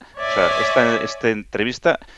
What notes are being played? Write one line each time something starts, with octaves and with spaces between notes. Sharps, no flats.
C#5 D5 E5 G#5